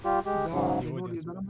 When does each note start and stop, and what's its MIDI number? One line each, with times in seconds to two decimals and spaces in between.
0.05 0.19 55
0.05 0.19 65
0.05 0.19 67
0.26 0.45 56
0.26 0.45 67
0.52 0.79 44
0.52 0.79 49
0.52 0.79 54